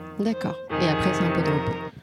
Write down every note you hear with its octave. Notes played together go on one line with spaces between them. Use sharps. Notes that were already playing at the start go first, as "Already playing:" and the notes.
Already playing: F2 D#3
C5
F2 C3 D#3 G#4
A#4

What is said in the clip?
D'accord. Et après, c'est un peu de repos.